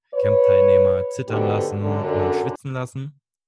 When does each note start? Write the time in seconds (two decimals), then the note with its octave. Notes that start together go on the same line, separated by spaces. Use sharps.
0.14 B4 C#5
1.29 G#2 B2 D3 G4
1.82 F#2 D3